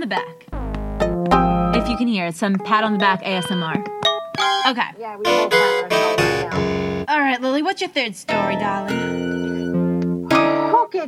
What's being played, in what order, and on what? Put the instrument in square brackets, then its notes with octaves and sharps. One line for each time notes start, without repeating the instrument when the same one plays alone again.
[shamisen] B4
[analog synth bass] G#1
[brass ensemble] F3 [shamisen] A4 D#5
[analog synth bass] G#1 [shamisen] C4 G4 G#5 [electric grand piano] G5 D#6 E6
[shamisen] D#4 E4
[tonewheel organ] G#4
[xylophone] E5
[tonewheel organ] B4 G6
G#4
[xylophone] E5 D6
[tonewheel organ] G4 [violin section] G5 C6 G#6 [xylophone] G#5 D#6 F6
[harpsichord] B3 D4 F4
G#4 B4 F5 F#5 C6
A3 D#4 E4 G4 D#5
C#2 A#2 F#4 A5 D#6
C#2 F#2
[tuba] E1 [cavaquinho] D#4 A4 [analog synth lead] E5
[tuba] F2 [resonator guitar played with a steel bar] C3 A#4 [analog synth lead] F#6
[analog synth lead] F3
[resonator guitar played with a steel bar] D3 C#4 [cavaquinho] D#4 D6 D#6 [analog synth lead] E4